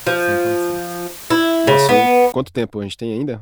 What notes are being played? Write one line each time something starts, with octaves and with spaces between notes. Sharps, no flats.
F3
E4
C#3
B3